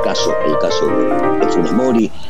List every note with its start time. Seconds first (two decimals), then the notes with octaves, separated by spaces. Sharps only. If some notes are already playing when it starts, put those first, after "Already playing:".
Already playing: A#4 C5 D5 D#5
0.10 C5
0.17 A#4 D5
0.29 C5 D#5
0.41 C5 D#5
0.53 A#4 D5
0.70 A4 C5
0.88 C4 D#4
0.99 C4
1.11 D4 F4
1.22 D#4 G4
1.40 F4 A4